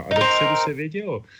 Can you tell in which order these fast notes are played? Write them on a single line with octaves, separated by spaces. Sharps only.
D#4 A#4 C4